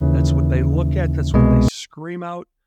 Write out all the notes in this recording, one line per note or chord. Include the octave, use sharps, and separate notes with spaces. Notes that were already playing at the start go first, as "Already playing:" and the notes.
Already playing: D#2 C#3 E3
C2 B2 G#3